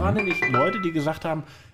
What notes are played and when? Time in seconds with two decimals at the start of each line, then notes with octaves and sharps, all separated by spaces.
0.19 D7
0.30 D7
0.42 B6
0.54 E6